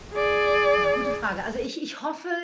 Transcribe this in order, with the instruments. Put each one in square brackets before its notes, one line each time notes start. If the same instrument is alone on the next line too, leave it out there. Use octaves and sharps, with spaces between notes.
[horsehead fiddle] G#4 D5